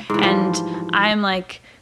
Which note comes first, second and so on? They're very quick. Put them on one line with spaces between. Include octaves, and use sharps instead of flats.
G#2 E3 G3 F3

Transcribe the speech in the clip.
and I'm like